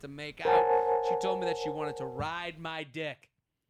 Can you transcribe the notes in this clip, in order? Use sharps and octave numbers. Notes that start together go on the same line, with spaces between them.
A#4 C5 C#5 F#5 G#5 A5